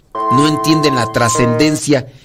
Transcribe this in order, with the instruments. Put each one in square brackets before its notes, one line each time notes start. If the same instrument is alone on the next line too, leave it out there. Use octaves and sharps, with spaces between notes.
[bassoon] A2 [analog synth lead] C6
[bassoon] D#3